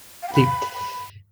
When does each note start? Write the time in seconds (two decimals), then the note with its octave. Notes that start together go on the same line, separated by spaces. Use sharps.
0.22 F5
0.28 G5
0.33 B5